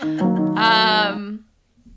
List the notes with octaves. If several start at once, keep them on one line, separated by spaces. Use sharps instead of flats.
D#3
F#3 A#3
D#3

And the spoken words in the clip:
um,